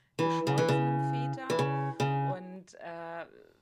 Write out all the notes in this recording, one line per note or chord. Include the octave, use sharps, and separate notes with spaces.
E3
C#3
E3
C#3
E3
C#3
C#3